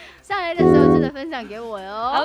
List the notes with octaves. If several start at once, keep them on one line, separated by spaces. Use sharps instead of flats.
E2 G2 F#4